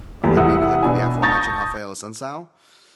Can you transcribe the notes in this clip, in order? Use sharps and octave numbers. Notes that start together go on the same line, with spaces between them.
E2 E3 G3 A3
C2 E3 E5 F#5 D#6 E6
B2 D4 G#5
A5 C#6 D#6 G6 A6 A#6